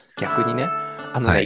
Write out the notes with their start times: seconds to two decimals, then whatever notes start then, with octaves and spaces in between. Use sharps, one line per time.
0.17 D4
0.25 D3 A3 E4
0.62 A4
0.99 D4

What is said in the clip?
逆にね、あのね、はい。